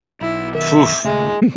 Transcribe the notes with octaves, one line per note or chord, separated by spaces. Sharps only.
B1 E4
D#3 E5
D#1 C#3 G#3 A3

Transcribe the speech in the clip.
oof.